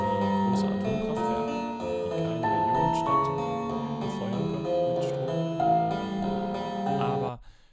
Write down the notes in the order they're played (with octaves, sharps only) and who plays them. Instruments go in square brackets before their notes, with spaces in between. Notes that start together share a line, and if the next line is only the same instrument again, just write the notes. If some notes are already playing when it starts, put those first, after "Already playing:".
Already playing: [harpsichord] G2 F3 [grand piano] A#5
[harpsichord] G3
A#1
A3
[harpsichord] A#2 [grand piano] A#5
[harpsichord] D4
F2
E3
[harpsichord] A#1 [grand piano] A5
[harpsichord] E3 [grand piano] A#5
[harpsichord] C#3 [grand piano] C#6
[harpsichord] A#3
D2
G3
E2
F3
C#2
E3
[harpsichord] A1 [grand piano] F5
[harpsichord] G3
A#1
G3
[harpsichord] C#3 [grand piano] G5